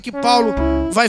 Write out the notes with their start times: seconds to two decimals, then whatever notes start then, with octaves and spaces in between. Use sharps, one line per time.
0.14 C#4
0.57 C#2 E4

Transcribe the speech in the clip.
que Paulo vai